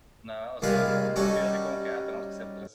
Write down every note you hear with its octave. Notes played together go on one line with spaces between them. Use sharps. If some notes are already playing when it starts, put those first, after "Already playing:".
C2 D#3 G#3 F4 B4 F5
G3 C#4 D#4 F#4 A4